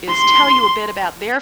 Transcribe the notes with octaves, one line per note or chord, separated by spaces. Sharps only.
C6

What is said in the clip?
is tell you a bit about their